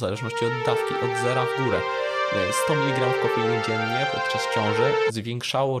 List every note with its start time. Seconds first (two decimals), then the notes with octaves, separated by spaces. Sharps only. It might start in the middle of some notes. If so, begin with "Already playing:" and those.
0.10 A#4
0.40 A4
0.70 G4
1.00 G4
1.31 A#4
1.60 C5
1.90 D5
2.20 C5
2.51 A#4
2.80 G4
3.10 A4
3.40 F5
3.70 G5
4.00 C5
4.30 A#4
4.61 A4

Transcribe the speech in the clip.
zależności od dawki, od zera w górę. 100 mg kofeiny dziennie podczas ciąży zwiększało